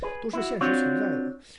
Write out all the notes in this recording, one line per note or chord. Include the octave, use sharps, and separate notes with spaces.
G#4 B4
E4 F#4
C4 D4 F4 F#4 C#5